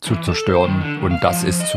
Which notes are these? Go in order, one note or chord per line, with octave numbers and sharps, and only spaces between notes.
E3
A4
C5
D#3
D3
D#3
F5
F3
F3
D#5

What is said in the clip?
zu zerstören. Und das ist zu